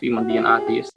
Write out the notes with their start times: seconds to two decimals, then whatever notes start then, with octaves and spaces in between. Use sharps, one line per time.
0.17 F#4
0.30 E4
0.37 F4
0.47 G4
0.58 G#4
0.67 G4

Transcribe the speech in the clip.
iemand die een atheïst